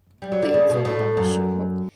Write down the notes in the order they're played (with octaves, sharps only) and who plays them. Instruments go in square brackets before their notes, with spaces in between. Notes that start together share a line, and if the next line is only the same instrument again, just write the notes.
[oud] G3
F#3
D3
C#3
B2
A2
F#2